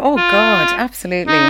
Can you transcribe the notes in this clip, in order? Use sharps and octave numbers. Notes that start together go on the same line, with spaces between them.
F4
D#4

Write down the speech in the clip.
Oh God, absolutely.